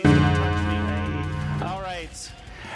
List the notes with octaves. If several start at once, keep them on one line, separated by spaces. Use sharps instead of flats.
F2 G#2 D3